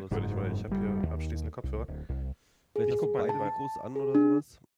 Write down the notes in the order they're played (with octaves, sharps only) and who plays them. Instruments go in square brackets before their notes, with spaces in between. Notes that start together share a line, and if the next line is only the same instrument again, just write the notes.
[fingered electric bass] F#1 G#2
F#1 G3
D#2
C2
D1
C2
[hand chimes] G#4
A5
G#4
D4